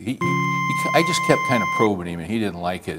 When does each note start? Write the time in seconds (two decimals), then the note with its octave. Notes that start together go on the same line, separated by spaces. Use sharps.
0.21 C#3 F3 C6 C7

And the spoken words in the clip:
He, he, he, I just kept kind of probing him, and he didn't like it.